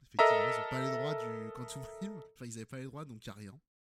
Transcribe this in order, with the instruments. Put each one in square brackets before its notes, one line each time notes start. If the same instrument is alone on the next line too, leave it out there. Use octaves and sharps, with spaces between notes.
[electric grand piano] A4 A#4 D#5 E5 A#5